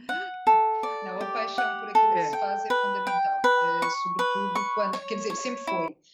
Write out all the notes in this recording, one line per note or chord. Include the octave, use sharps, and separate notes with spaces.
F#5
A4
D5
G4
F#5
A4
G5
B4
G5
B4
C#6
B4
C#6
C#5
C#5
E4